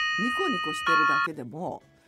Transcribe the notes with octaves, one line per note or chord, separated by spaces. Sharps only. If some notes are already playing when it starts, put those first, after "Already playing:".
Already playing: D#6 A#6 D#7 F#7
C#6 F6 A6